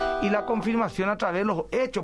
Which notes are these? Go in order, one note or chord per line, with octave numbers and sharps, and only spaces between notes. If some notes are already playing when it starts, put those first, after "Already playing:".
Already playing: B3 E4 G4 B4